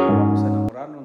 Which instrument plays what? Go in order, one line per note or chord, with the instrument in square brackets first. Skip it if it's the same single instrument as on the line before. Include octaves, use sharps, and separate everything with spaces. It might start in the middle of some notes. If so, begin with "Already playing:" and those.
Already playing: [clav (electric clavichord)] F#2 F#3 C#4 G#4
[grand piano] G#2